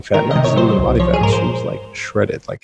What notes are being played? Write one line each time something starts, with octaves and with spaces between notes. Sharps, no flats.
D#3 A#4
C3 D#5
C#5
F#3 C5
C2
F3 C#5
G#4
G#2 A#4
C5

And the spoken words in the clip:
fat, not just losing the body fat, she was like shredded, like